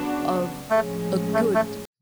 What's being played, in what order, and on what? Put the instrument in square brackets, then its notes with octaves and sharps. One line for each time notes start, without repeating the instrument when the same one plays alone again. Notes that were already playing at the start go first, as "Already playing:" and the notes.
Already playing: [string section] C#3 F#3 B3 D4 F#4
[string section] A2 F3 G#3 C#4 [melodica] A3
[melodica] A3
A3